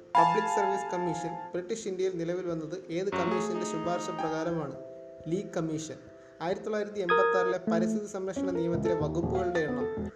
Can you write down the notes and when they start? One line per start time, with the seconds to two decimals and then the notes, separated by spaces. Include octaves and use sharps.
0.15 F5 G#5 A5 B5
3.12 F#2 F#3
3.27 A3 G#4
3.55 D#4
4.19 G5 G#5
7.09 A#4 D#6 G#6
7.67 A3
8.36 C#4
8.55 A#4
8.74 C#2
8.85 A4
9.00 D#2
9.23 D#1
9.35 F5
9.55 A6
9.68 B3
9.81 A4
9.97 E1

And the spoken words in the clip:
പബ്ലിക് സർവീസ് കമ്മീഷൻ ബ്രിട്ടീഷ് ഇന്ത്യയിൽ നിലവിൽ വന്നത് ഏത് കമ്മീഷന്റെ ശുപാർശ പ്രകാരമാണ്? League commission. ആയിരത്തി തൊള്ളായിരത്തി എൺപത്തി പരിസ്ഥിതി സംരക്ഷണ നിയമത്തിലെ വകുപ്പുകളുടെ എണ്ണം